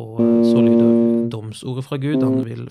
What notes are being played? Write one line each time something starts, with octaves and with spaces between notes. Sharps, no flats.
A#2
C3